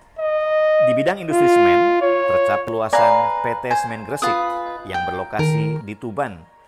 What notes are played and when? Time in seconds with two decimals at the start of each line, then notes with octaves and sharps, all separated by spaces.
0.19 D#5
1.32 F4
2.02 C#5
2.93 B4 D5 F5 G#5 A#5
3.71 C5 G#5
4.22 F4 B4 D#6
4.94 G5
5.39 D#3 A#4